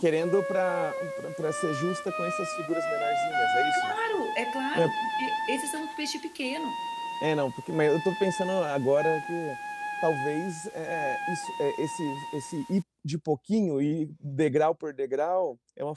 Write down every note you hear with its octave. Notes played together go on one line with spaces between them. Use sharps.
C#5
D5
D#5
E5
F5
F#5
A5
A#5
A5
G#5
G#5
G#5
A#5